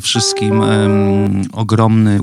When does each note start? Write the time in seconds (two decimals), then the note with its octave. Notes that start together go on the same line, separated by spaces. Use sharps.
0.15 G4
0.50 G3
0.85 D#4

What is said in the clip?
wszystkim ogromny,